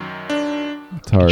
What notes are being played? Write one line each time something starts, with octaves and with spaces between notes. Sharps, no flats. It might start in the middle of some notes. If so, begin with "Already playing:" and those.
Already playing: F#2 D#3 F#3
D4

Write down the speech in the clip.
It's get hard.